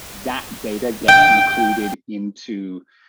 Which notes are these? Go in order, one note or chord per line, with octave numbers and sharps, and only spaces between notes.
G5